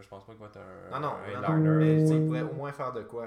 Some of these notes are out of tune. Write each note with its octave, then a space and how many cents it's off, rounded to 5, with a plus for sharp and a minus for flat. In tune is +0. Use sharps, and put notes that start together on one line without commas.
D#3 +10